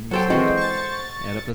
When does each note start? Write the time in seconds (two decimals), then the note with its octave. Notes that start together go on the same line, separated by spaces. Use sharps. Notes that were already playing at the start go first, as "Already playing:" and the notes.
0.11 F#3 F#4 A4 C5 G5
0.30 E3 G#3 C4 F#4 A4 D#5
0.57 C#6 A6